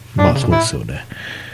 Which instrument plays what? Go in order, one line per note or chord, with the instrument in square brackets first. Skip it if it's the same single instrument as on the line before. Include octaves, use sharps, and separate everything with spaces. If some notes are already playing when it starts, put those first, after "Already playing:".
[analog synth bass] A2 [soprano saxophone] D4
[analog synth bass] B2
C#3
B2
[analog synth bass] A2 [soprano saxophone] E4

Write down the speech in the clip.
まあそうですよね。